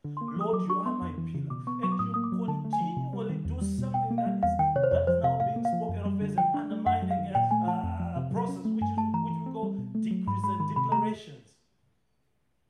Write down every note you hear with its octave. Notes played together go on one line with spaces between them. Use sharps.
D3
C6
A#3
D6
F3 D#6
F#3 D6
D4 C#6
B3 C6
F2
E3
C#3
B2 D6
B3 C#6
F#3 C#6
D6
A2 D#6
A#3 D#6
D6
F#3
D3 A5
A3
G#5
F3
C3
G3
D#3
E2
G3
B2
B2 G5
A#3
F5
G3
E2 F5
D#3 G5
C3 C#5
C5
F2 C#5
F3 C5
C3 F5
A2 F5
A#3
F5
F3
F#2
G3
D3
F3 G5
D4
A3
F#2 F#5
F#3
F5
D#3
A#2 G5
A3 G#5
F3 A5
F2
F3
C3
F#3
C#4
A3
G2 G#5
A3 A5
E3 A#5
E3
C4
G3
B2
A3
F#3
G#2 B5
G#3 B5
D#3 B5
C3 B5
A3 A#5